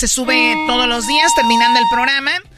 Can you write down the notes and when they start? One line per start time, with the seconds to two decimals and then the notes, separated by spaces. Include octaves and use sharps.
0.24 D#4
1.02 A#5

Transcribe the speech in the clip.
se sube todos los días terminando el programa.